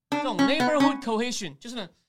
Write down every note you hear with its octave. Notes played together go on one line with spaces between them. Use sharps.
D4
C#4
B3
C#4